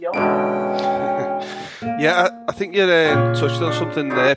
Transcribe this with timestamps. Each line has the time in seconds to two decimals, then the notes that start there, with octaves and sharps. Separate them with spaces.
0.14 E2 B2 D3 G#3 C#4 G5 D7
1.82 A#3
3.05 A#2 C#3 F4 C#5 G5
3.67 D4
4.10 F#3 G#3 D#4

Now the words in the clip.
yarder. Yeah, I, think you um, touched on something there,